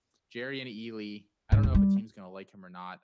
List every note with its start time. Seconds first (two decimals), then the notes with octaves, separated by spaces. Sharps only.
1.52 G#2
1.63 E2
1.75 G3